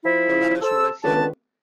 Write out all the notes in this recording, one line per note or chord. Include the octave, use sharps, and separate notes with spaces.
F3 E4
A4 C5 A5 E6
C#2 D3 D#3 B4 A5